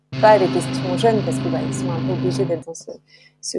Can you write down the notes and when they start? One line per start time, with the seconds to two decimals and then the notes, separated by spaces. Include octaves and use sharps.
0.13 D#2 C3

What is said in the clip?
pas des questions jeunes parce que bah, ils sont un peu obligés d'être dans ce,